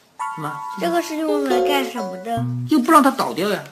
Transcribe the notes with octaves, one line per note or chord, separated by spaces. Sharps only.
A5 B5 C#6 F6
G#4
F#4 A4 C5 C#5 F5
C#5 F#5 B5
B2